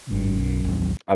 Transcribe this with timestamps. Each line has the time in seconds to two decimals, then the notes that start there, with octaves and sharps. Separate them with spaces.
0.12 G#1
0.38 B1
0.64 A1 D#2 F#3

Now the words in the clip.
a